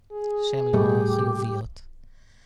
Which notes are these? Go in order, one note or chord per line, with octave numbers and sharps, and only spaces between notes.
G#4
A2 G3 A3 G4